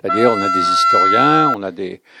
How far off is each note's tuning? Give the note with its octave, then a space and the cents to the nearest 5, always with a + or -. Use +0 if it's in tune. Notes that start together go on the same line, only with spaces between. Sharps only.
E5 +40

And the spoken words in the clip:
C'est-à-dire, on a des historiens, on a des,